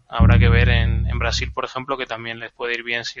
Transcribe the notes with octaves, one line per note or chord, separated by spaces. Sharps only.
C2 G#2 F3